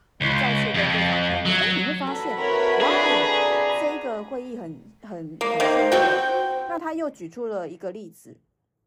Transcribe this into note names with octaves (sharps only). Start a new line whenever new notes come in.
C#2
F2
F#3
F#4 A4 B4 A#5 B5
C4 E4 A#4 C#5
D4 G#4 A4
D5 A#5
A#3
D#3 A#3 C5
C4 F#4 G5